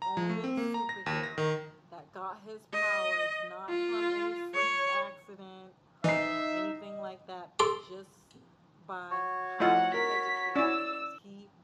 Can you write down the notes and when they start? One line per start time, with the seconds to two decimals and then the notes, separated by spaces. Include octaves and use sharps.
0.02 A#5
0.17 F3
0.30 A3
0.44 C4
0.57 A#3
0.74 A#5
0.89 A#6
1.06 D#2
1.23 A#6
1.38 D#3
2.73 D#5
3.69 F4
4.54 C#5
6.04 E3 D#4 D#5 E5 C7
7.59 A4 C6 D6
9.11 F#4 C#5
9.60 F3 A3 E4 F4 D#5 F#5 E6
9.94 A#4 B6
10.56 C#4 E4 D5 E6